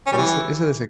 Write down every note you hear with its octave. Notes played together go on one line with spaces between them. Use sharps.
C#4
G3
E3